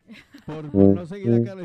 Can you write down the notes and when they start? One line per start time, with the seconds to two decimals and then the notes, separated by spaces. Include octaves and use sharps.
0.74 G2
1.25 A#2